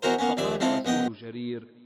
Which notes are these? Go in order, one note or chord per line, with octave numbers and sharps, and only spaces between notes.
B2 E3 F#4 A#4 C5
A#3 B3 C#4
A#1 D#2 D5 E5 B5
G#3 C4 E4 F4 A4
A#1 B3 D#5 G5